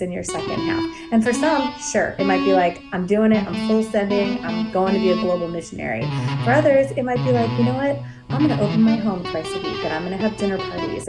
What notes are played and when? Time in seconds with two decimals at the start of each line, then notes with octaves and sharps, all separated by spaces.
0.29 F#4
0.39 G4
0.48 F#4
0.57 E4
1.26 B3
1.34 C#4
1.43 D4
2.20 C#4
3.34 G3
3.53 A3
4.10 B3
4.18 A3
4.24 B3
4.49 A3
4.87 A3
6.01 D3
6.10 C#3
6.18 B2
6.27 C#3
6.39 B2
7.16 C#3
7.25 B2
7.35 A2
7.44 B2
8.30 C#3
8.40 B2
8.49 C#3
8.62 D3
8.68 E3
8.87 D4
9.25 F#4
9.44 G4
9.64 F#4
9.73 G4
9.83 A4
10.21 A4
10.40 G4
10.59 F#4
10.78 E4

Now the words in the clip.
in your second half. And for some sure it might be like i'm doing it. I'm full sending. I'm going to be a global missionary. For others it might be like you know what I'm going to open my home twice a week and I'm going to have dinner parties